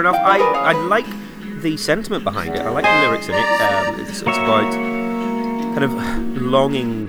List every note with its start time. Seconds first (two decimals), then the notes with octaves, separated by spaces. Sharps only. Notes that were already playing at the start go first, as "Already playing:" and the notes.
0.13 F5 G5
0.27 D4 F4 B5
0.38 G#4 A#4 B4 D5
0.54 C#4 G#4 C#5 F5
0.73 B4
2.42 E2
2.84 C5 D#5 G#5
3.32 D5 A#5
4.27 A#3 F#4 C#5 E5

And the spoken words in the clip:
enough. I, I like the sentiment behind it. I like the lyrics in it. Um, it's, it's about kind of longing